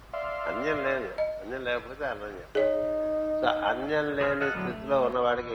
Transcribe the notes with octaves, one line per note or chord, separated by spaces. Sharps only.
D5 E5 F5 C6
D#5
D#4 G#4 C#5
G#4 C5 F5
D#5 F5 F#5 A5
A2 D3 F#3 A#3 B3
A3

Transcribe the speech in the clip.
అన్యం లేదు. అన్యం లేకపోతే అనన్యం. సో అన్యం లేని స్థితిలో ఉన్నవాడికి